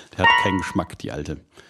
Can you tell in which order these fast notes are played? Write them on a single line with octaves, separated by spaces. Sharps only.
A#5 C#6 B5